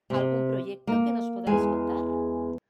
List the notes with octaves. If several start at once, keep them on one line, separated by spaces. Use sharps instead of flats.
C3
A#3
E2 G#3 G#4 G#5